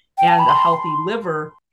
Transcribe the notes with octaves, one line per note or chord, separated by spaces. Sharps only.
G5
A5
B5
C6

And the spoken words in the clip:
and a healthy liver